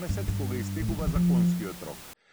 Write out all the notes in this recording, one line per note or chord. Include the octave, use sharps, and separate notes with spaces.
G2
G2
A2
G3
F3
D#3
F3